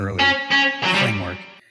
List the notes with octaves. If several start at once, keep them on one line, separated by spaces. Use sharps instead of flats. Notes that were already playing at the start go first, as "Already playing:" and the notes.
C#4
C#4
F#3
G3